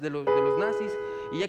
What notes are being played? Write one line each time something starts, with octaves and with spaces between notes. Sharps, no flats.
G#4 B4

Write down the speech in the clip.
de los, de los nazis, y ya